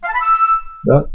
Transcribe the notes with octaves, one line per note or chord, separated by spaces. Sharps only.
F5
A5
B5
E6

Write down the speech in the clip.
Да?